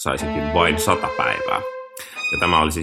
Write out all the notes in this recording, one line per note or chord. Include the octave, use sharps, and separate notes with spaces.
A3
C5
D#6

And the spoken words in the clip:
saisikin vain 100 päivää. Ja tämä olisi